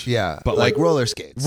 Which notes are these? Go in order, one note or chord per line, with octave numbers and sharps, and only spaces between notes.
G#4 A4